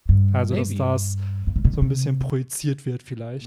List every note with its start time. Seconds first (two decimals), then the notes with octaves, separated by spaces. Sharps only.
0.09 G2
1.47 G2
1.56 G#2
1.65 A#2
1.73 D3
1.82 C3